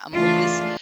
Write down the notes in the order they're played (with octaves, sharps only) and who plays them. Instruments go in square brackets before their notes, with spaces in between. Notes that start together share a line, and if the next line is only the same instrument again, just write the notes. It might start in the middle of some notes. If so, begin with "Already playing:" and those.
[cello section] C#3 E3 A3 D4 F4